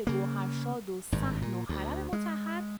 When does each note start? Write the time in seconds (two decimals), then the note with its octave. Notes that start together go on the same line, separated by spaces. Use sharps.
0.07 C#3 A#3
1.12 G#1 G2
1.42 A#2
1.69 D2
2.13 G#3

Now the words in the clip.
گوهرشاد و صحن و حرم متحر